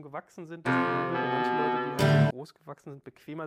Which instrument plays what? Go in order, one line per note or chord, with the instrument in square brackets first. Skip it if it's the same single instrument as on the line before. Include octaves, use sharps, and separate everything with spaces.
[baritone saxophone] F2 [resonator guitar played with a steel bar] C3
[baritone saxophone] B2
[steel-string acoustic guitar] A2 D3 A3 [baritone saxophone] G3